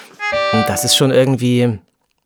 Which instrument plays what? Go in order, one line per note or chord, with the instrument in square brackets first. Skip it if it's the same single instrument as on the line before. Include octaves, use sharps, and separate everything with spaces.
[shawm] G#4
[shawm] G4 [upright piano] D5
[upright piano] F#5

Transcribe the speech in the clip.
Das ist schon irgendwie,